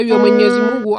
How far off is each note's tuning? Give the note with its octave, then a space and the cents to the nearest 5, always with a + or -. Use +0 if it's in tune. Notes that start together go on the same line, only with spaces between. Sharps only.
B3 -25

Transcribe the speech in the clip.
hivyo mwenyezi mungu